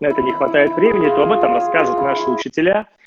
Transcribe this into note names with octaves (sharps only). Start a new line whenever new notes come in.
E4
E4
E4
E4
G#4
F4
F4
F4
G#4
F4
E4
E4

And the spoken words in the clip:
на это не хватает времени, то об этом расскажут наши учителя